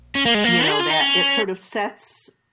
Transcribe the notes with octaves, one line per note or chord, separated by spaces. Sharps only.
C#4
A#3
G#3
A#3
G#4
F4
D#4
C#4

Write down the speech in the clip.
you know that it sort of sets